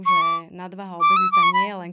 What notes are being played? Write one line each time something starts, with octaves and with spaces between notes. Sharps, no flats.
C#6
D6
D6
E6
D6
C#6
B5